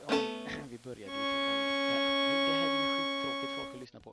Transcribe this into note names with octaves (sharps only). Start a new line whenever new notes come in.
A3 B3 C#4 F#4 A4
C#4 C#6